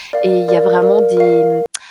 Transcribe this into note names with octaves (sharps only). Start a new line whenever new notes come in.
A#4 D5 F5
A#4 D5 F5
A#4 D5 F5
A#4 D5 F5